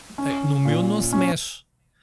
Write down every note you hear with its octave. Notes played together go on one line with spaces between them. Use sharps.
C#4
A#2
C#4